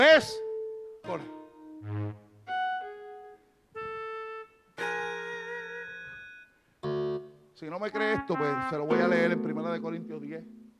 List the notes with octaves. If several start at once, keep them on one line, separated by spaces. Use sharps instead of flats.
A4 B4
D#4 F4 A#4
G#2
F#5
G#4
A4
F3 G#4 A#4 F#6 G#6 D#7
D2
C#4
C4
A3 B3 F#4 A#4 C5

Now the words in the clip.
es con él. Si no me cree esto, pues se lo voy a leer en 1 Corintios 10,